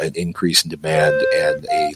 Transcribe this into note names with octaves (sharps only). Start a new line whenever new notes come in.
C5
F5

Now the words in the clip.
an increase in demand and a